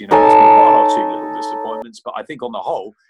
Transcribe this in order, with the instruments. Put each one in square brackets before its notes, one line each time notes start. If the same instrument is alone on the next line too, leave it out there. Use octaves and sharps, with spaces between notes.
[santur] D#4 A4 C#5 G#5